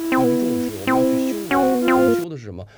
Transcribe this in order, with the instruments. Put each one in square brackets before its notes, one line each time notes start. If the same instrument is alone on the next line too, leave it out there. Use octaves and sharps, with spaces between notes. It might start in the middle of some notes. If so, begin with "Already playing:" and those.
Already playing: [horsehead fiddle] E4
[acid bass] C4
B3
[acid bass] C4 [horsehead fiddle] E4
[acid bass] C#4 [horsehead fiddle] F#4
[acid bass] C4
B3
[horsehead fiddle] F4
[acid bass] C4
A#3